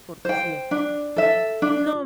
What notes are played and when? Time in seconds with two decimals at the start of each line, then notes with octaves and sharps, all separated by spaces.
0.25 C5 G5
0.71 D4
1.16 A4 E5
1.62 D4